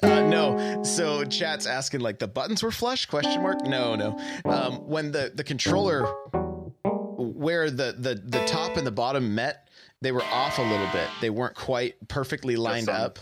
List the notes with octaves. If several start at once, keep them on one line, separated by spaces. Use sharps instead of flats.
G#3 F#4
C4 D4 D5 G5 A5
D3 F#3 G#3 B3 D4
G2 D3 E3
G#4 C#5
E2 F#3 G3 F#4
G3 G#3 A#3
A3 B4
G3 A3 D#4 E5 F#5 C6